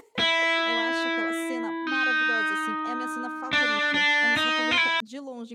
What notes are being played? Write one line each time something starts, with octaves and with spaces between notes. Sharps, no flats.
E4
D#4
D4
D4
D#4
F4
E4